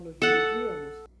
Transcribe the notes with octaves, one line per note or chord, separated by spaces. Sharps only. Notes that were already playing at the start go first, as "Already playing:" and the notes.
A4 F#5